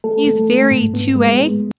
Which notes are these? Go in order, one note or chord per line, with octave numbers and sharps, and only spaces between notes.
A3 A4
A3
A3
G#2
B3
G#3
G#3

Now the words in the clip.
he's very two A.